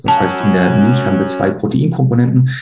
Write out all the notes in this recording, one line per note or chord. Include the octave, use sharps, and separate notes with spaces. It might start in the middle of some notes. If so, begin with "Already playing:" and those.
C#4 F#4 A5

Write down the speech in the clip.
Das heißt, in der Milch haben wir zwei Proteinkomponenten.